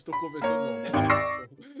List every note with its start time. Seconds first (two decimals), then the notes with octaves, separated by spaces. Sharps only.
0.13 B5
0.41 A#3 C#5
0.93 G#1 D#2
1.10 D5 C#6 D6 E6 A#6 C7